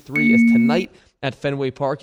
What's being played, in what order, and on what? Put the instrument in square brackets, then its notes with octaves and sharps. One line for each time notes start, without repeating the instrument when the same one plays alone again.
[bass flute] A#3 [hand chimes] C#7